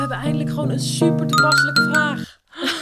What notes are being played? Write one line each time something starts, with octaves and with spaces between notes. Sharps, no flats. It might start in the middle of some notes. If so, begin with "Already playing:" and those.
Already playing: C3 D#6
D#3 A#3 D#4
C3
D#3 A#3 D#4
D#6
C#3 F6
F6
F#6
F#3 A#3 D#4 F6
F#6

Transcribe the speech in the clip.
hebben eindelijk gewoon een super toepasselijke vraag.